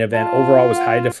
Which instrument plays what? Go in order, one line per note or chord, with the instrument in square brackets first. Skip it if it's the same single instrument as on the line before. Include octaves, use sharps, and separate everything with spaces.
[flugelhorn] F4 [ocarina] A5
[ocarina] F#5
F5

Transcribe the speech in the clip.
event. Overall, was high